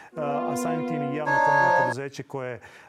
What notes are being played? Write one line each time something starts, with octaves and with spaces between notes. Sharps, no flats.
A#3 B3 F4
D4 D#4 C#5
F3